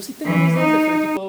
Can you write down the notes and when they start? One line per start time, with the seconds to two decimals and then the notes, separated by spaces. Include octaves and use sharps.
0.25 E3
0.59 D#4